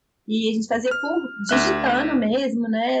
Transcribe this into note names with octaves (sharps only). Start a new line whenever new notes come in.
F6
D2 E5 F#6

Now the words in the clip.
E a gente fazia por digitando mesmo, né?